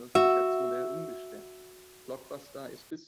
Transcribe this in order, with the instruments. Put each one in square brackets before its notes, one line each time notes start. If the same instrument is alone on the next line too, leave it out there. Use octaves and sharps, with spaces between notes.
[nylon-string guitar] F#4 [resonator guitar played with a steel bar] E5